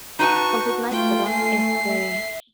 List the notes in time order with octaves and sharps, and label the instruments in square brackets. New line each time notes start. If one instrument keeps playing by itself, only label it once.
[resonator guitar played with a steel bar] D#4 B4 A5 [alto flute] F#4 [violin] C#6
[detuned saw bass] A3 [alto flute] F4 [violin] G5
[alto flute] G#5 [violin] C7
[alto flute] E5